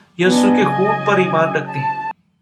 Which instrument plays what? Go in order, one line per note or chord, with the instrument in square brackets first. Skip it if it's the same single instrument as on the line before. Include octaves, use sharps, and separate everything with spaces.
[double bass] B3 D4 [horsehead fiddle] D#5 G#5
[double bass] C#3 F#3
[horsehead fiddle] A5